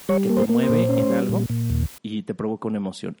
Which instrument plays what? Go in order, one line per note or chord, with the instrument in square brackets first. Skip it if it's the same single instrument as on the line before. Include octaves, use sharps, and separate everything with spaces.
[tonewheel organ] G3 C#5
A#3
C5
A#3
C5
A#2
C#4
G3
A#2
A#2
D#2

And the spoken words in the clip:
que te mueve en algo y te provoca una emoción.